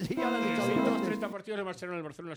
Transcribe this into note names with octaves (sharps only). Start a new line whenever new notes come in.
A#3 E4 C5
G#3 C4 E4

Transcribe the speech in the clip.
ya le han echado dos veces. 330 partidos de Barcelona en el Barcelona.